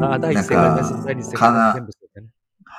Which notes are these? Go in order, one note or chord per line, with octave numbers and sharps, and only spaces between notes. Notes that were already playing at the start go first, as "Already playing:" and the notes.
Already playing: A2 E3 B3 E4 G4
A2 E3 B3 F#4 A4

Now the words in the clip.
あ第一次世界大戦、第二次世界大戦全部そうだよね。